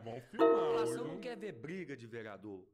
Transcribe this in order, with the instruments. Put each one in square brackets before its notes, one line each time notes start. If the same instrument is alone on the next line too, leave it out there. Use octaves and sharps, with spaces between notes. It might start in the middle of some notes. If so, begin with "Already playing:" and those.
[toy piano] E4 F#4 A#4 E5